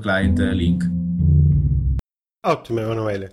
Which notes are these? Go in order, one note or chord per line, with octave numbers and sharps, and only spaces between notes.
D#1 F2 G3 B3
F3
E2 D3
D1 G1 C2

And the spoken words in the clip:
client link. Ottimo Emanuele.